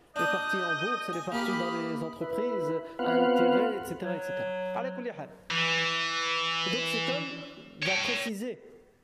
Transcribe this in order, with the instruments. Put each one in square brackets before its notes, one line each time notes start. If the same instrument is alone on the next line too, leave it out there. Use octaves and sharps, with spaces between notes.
[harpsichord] D4 D#6 [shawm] D#5 [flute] G6
[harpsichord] G#5 [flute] D#6
[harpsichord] A#3 G4 A#4 [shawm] B5
[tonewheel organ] E4 B4
B3 C4 F4 B4 F5 F#5
[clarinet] F#3
[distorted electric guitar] E3
C#5 G5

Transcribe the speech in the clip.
les parties en bourse, les parties dans les entreprises, à intérêt, etc. etc. Et donc cet homme va préciser